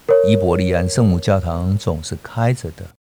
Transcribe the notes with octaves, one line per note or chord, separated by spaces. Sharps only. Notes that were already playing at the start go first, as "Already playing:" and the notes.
A#4 C#5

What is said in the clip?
伊伯利安圣母教堂总是开着的。